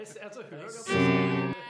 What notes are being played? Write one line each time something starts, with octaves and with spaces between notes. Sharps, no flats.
F#2 C3 G4